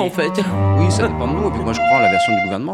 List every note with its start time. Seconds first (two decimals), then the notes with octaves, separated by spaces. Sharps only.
0.13 F#3
0.45 G2
0.96 D#2
1.77 F5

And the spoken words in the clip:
en fait. Oui, ça dépend de nous. Et puis moi, je prends la version du gouvernement.